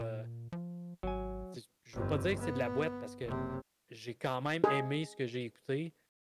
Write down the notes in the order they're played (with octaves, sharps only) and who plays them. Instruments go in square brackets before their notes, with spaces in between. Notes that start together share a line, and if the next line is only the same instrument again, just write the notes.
[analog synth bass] A#2
F3
[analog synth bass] G#1 [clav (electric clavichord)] F#3 G#5
[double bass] G1 F2
B3
F#1 C3
[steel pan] G#4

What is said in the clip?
Euh, je veux pas dire que c'est de la boîte parce que j'ai quand même aimé ce que j'ai écouté,